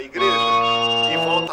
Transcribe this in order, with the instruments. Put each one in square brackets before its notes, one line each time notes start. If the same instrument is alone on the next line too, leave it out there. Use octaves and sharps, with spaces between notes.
[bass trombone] A#2 [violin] C#6 D#6
[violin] F7
[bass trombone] E3